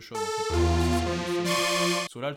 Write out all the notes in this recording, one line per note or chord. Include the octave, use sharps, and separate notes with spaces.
A4
E2 F4
F3
F3 D5 C6 C#6 D#7